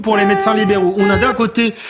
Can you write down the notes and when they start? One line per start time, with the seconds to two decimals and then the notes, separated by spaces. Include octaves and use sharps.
0.10 G4
1.00 G#4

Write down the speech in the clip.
pour les médecins libéraux. On a d'un côté